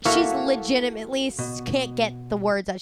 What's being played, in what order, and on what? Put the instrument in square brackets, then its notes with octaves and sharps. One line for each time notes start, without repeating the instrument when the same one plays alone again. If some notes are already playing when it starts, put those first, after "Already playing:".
[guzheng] A#3 F#4 [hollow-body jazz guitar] E4 A4 F5
[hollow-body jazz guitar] B2